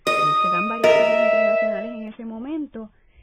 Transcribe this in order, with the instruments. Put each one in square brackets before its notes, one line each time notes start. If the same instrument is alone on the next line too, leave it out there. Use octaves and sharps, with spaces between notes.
[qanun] D#5 [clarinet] D#6
[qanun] A#4 [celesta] D#5 [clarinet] E5